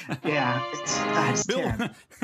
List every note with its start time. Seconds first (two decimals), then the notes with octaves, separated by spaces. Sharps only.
0.24 F4 D5
0.85 C3 D#3 G#3 F4 G#4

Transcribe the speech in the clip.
yeah. It's, uh, it's Bill,